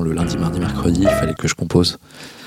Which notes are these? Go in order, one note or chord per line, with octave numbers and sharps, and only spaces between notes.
A1 F3
C2 G#2
D#5 E5